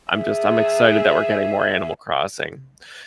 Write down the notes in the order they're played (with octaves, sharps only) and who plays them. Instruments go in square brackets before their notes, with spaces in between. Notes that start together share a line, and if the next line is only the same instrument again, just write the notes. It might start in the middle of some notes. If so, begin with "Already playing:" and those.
[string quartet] G#4 E5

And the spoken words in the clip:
I'm just I'm excited that we're getting more Animal Crossing.